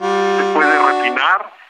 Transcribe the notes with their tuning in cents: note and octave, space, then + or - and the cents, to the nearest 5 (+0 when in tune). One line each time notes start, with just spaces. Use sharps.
G3 +0 F4 +45
D4 +0 F#4 +0